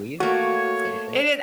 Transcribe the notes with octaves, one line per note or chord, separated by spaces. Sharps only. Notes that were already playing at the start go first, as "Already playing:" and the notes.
A3 A#3 F#4 C#5